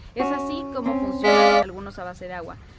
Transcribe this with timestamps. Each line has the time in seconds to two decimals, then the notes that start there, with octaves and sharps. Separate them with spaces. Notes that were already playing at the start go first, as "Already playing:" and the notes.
0.20 C#4 F#4
0.86 C4 C#4
1.24 G#3 D5 F5 B6